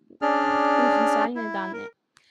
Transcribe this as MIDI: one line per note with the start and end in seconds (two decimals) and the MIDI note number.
0.22 1.25 61
0.22 1.25 62
0.22 1.25 68
0.22 1.25 74
0.22 1.25 89
1.35 1.72 64
1.73 1.87 70